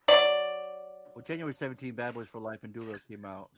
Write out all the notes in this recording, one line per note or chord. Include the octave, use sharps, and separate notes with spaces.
F#3 D5